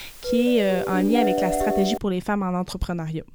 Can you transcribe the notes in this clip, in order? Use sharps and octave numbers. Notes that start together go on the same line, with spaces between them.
B4
D5
G4
D4
B4 F#5
E5
D5 E5
F#5
G4 E5